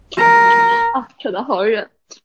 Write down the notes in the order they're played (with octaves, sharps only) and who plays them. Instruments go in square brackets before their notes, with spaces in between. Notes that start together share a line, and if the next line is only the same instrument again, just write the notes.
[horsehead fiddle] A#4